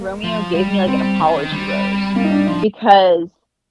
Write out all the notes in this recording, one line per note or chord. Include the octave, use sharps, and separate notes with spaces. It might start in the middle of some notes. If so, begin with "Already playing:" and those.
Already playing: A#3
F3
G3
G3 C4
D#3
G3
G3 A#3
D#4
D4
F3 D#4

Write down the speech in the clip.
Romeo gave me like an apology rose because